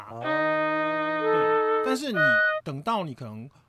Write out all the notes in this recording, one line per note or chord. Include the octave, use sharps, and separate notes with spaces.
D#4
A4
D#5 F#6